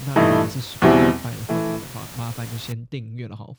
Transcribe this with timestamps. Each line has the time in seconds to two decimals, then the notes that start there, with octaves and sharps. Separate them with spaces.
0.16 G2 E3 A3 D#4
0.82 E2 B2 G3 C4 E4
1.49 E3 A3